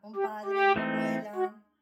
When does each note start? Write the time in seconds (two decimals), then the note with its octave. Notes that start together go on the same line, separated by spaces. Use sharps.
0.16 G4
0.45 G4
0.76 E3 A3 C4 D#4
1.35 F#4